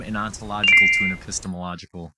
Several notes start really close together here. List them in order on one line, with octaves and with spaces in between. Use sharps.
F7 D7 C7